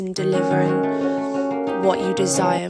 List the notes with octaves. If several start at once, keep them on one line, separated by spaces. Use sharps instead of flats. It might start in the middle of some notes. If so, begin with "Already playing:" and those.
D#3
G#3 C#4 F#4
D#3
G#3 C#4 F#4
A3
C#4 F#4
A3
C#4 F#4
A#3
D#4 G4
A#3
D#4 G4
C#3
E3 G#3 C#4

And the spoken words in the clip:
and delivering what you desire